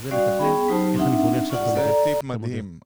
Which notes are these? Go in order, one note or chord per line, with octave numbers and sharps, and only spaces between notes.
G3 C#4 F#4 D5 F5
B3 C#4 G#4 G5 B5
F#3 D#4 G4 C5 A5
C4 D4 D#4 E5 F#5
C#4 F4 D5 F#5
A4 D5 A#5